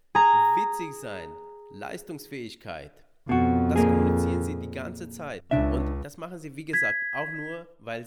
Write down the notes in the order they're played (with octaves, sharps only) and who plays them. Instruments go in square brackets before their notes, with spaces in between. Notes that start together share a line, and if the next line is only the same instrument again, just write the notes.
[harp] G#4 A#5
[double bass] F2 [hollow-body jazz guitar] B2 F#4
[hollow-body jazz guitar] A#2 A#3 G#4
[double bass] C#2 C#3 [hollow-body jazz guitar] D4 E5
[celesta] G#6 B6